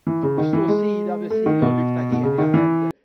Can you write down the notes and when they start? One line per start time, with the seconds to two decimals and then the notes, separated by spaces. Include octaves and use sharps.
0.07 E3
0.23 C#3
0.38 D#3
0.53 E3
0.68 G#3
1.30 A3
1.46 D#3
1.62 B2
2.12 B2
2.23 C#3
2.38 D#3
2.54 E3